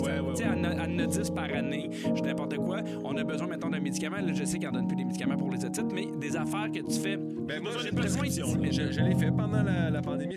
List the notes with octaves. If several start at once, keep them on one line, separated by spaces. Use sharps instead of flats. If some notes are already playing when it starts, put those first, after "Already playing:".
Already playing: F2 D#3 A#3 C#4
F2 D#3 A#3 C#4
F2 D#3 A#3 C#4
C#3 F3 A#3 D#4 G#4
C#3 F3 A#3 D#4 G#4
C#3 F3 A#3 D#4 G#4
C#3 F3 A#3 D#4 G#4
D#3 F#3 C#4
D#3 F#3 C#4
D#3 F#3 C#4
D#3 F#3 C#4
D#3 A#3 F4
D#3 A#3 F4
D#3 A#3 F4
D#3 A#3 F4
F2 C3 D#3 F#3
F2 C3 D#3 F#3
F2 C3 D#3 F#3
F2 C3 D#3 F#3
F3 C4 F4